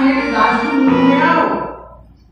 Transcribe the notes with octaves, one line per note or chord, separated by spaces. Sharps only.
A#4 D6
F2 B2 B4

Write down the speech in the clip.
realidade do mundo real.